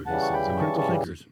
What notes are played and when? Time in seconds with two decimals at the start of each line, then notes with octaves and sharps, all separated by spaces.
0.07 C#3 E3 G3 F#5 A5
0.22 C#6
0.33 G5 B5
0.60 A5 C#6
0.78 A5 C#6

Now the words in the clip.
what he says. He Critical thinkers.